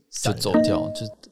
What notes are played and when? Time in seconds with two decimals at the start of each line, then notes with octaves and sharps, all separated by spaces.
0.54 A#3 D#4 D#5